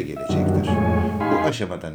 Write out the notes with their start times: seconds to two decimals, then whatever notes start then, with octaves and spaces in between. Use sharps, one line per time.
0.16 E5
0.29 F#2 A#2 D3 D#3 F#3 G3
0.67 F2 A2 G#3 C#5 G#5
1.20 D#4 G4 F5 G#5 B5 C6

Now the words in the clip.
gelecektir. Bu aşamadan